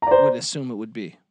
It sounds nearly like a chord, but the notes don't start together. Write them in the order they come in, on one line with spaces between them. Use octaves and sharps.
A#5 D5 C5